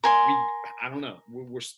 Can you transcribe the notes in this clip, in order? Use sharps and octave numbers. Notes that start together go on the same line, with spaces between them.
A#4 G#5 C6